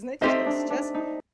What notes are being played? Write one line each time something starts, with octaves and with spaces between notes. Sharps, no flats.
A3 C4 D#4 G4 C5 D#5
D4
D4
D#4